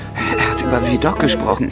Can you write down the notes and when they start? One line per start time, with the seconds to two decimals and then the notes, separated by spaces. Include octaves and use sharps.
0.19 E4 G#4 E6
0.65 E5
1.16 A3 E4 F4